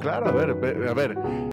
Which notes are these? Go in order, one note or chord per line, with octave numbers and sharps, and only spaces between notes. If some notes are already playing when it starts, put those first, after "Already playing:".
Already playing: G#2 D#3
F#2 D#3 B4
G#2 E3
F#4
C#2 B2 G#4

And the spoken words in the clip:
claro. A ver, ve- a ver.